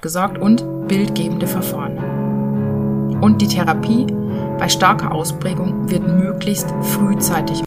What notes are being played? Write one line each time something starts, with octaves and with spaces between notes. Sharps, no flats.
C#3 F#3 C#4 E4
D2 C#3 G#3
B2 F#3 C#4 G#4
C#2 C#3 G#3 D4 G#4
G#2 G#3 C#4 E4 G#4
G#2 E3 B3
B2 G#3 D4
F#2 C#3 E3 A3
D2 D3 A3
E2 C#3 E3 G#3 C#4
C#3 F#3 C#4 F#4
D2 C#3 E3 G#3 B3
F#2 E3 A3 C#4 E4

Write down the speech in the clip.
gesagt, und bildgebende Verfahren. Und die Therapie bei starker Ausprägung wird möglichst frühzeitig